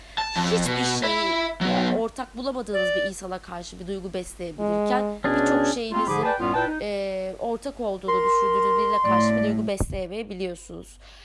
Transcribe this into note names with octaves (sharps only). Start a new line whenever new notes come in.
A5
F2
B2
E5 B5
F#3 B3
D5
G#3
B2 C#4 D4 G#4
A3 A#3 C4 F4
G#2 D3 F3 G#4 B5 D6
G#4 B4 D5 G5 A5
F#2 A2 G3 B3 F4
A#2 E4 B4 G5 A5
D#4
A#4 C6
A2 D5